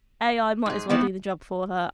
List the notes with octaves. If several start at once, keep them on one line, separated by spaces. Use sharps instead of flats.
G#2 G#4
D#3 E3 B3 C4